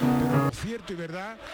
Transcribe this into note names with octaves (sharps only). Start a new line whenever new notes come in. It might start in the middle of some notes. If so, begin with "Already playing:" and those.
Already playing: E1 E2 C#3 E3 B3
C#3